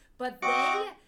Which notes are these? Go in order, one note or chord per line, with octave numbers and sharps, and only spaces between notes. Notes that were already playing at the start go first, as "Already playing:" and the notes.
C4 F#4 D#5 C#6 D6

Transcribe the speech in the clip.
But they,